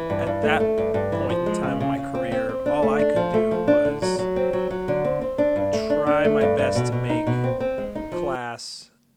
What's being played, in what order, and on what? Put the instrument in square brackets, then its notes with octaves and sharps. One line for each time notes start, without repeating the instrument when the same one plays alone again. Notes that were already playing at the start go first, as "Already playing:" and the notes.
Already playing: [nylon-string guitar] E3
G2
G2
A3
A3
G2
G2
E3
F3
G#3
C#3
C#3
C#3
C4
C4
C4
D4
A3
D4
F3
A3
F3
D4
D3
F#3
F#3
C4
F#3
F#3
D3
C4
C4
D4
G2
A3
D4
D4
A3
G2
G2
B2
B2
D#4
B2
C4
C4
G#3
D#4
F3